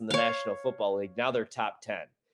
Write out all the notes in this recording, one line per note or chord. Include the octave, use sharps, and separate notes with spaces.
C#5 F5